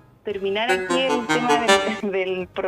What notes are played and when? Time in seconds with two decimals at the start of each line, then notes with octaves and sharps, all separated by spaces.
0.69 F#3
0.89 F3
1.09 D3
1.29 D#3
1.49 D3
1.68 G3